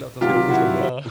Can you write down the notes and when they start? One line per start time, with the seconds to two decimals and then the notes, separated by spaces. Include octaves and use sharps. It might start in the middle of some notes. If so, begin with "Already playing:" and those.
0.21 C3 D#3 F#3 F4 G4
0.50 E4 F#4